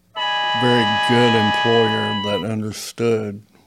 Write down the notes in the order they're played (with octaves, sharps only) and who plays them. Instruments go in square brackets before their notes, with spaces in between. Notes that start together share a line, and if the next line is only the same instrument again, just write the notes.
[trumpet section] D5 D#5 G#5 [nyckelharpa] B5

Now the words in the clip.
very good employer that understood